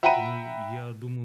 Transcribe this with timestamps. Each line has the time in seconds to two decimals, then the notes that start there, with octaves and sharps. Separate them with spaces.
0.03 E5 F#5 G5 A#5 B5 D#7